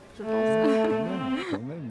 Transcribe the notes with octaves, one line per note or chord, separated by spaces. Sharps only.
A3
C4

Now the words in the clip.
je pense. quand même, quand même.